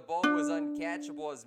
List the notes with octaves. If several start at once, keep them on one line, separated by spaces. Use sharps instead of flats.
D4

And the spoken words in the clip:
ball was uncatchable, as